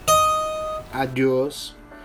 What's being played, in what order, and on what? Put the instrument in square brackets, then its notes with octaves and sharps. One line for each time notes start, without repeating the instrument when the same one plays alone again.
[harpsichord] D#5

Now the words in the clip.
a Deus,